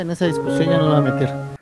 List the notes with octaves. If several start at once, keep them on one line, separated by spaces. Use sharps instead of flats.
G#4
C#3 A#4
C#4 B4
C#4 C#5
C#3 D#5
C#4 F5
C#3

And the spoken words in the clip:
En esa discusión ya nos va a meter.